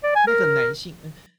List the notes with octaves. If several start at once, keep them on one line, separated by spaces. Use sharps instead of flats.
D5
G#5
A#4